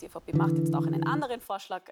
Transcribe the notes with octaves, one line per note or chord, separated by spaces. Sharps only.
D3 E3